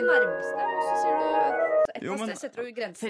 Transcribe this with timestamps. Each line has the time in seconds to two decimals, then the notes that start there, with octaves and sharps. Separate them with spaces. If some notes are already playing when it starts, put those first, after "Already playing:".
Already playing: B4
0.08 D#3
0.24 F#2 C#5
0.39 D#3
0.55 F#2 G#5
0.66 A#5
0.70 D#3
0.76 A#5
0.85 F#2 G#5
1.01 D#3
1.17 E2 A#5
1.32 D#3 G#5
1.48 E2 F#5
1.58 E5
1.63 D#3
1.69 D#5